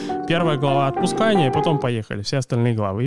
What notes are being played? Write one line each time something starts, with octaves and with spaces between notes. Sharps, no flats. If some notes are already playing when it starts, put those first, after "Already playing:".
Already playing: D3 F#3 A#3 D4 F4 G4
F#4 F#5
F4 F5
F4 F5
C3 D#3 F#3 A#3 D#4 G4 G5
G4 G5
G4 G5
G5
G#4 G#5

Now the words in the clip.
первая глава отпускания, и потом поехали все остальные главы.